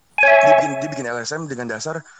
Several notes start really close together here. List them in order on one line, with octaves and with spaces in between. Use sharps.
G#5 C#5 E5